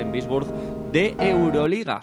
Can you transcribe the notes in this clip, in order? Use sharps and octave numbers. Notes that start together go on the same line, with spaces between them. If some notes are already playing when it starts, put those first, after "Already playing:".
Already playing: D2 C3 D#3 G#3 D#5 F5
D2 C3 D#3 G#3
D#2 D#3 F#3 A#3 E5 F#5